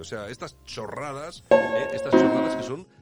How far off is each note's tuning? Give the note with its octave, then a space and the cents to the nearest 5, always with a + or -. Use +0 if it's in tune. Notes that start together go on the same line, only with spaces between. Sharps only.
C#5 -25 A5 +0
F#3 +0 C4 +0 D#4 +35